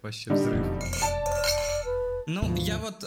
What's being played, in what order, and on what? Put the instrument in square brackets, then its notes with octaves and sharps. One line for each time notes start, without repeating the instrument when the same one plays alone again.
[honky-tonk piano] D3 G3 D#4 [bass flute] G4
[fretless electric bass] E1 F2 B2
[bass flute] D5 [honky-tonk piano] A5
[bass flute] B4
[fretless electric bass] D2 G#2 B2 [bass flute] F3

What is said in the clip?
вообще взрыв. Ну, я вот